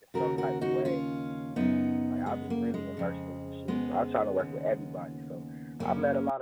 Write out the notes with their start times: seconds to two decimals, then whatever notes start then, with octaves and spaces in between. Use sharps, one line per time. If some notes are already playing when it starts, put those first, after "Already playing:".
0.14 D#2 C#3 F#4 A#4
0.38 F#4 A#4
0.61 D#4 F#4
0.85 C#4 F4
1.56 F#2 C#3 B3 D#4
2.26 G#3 B3
2.50 A#3
2.74 G#3
2.97 F2 C#3
3.68 G#3 B3
4.39 D#2 C#3
5.80 F#2 C#3 A#3 C#4